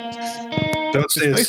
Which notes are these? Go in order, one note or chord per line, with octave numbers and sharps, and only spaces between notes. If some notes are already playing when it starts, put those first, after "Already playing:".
Already playing: A#3
D#4